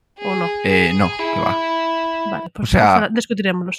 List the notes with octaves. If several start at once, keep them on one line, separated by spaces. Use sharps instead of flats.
G#4
G#4
E4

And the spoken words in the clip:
Ou no? Eh, no, que va. Vale, pues o sea, discutiremos.